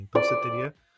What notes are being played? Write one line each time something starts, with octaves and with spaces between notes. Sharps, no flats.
D5